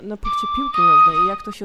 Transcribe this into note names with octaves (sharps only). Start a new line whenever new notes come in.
D6
D#6